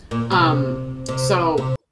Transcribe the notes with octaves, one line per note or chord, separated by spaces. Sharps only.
A#2
C3
C3
C3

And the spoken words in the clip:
Um, so